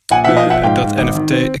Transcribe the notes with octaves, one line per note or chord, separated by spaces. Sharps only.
A#1 F#5 G#5
E5 F#5
F3
D#5 F5
F3 E5 F#5
G#2 F5 G5
G#2
G#1
D#3
C4